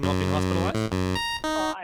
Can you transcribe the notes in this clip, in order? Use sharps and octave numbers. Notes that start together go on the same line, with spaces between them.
F#2
A2
F#2
A#5
D#4